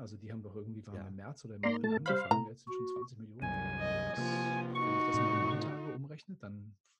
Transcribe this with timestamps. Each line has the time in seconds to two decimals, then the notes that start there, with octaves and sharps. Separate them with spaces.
1.63 G#2 A#3 D5 A#5 C6
1.84 A3 A5
2.06 G3 C5 F5 B5
2.31 A2 A#5
2.68 F#4
3.42 C2 F#2 G#5
3.79 D#5
4.17 C3 F3 A#3
4.75 D#4 F#4 C#6
5.14 A2 C3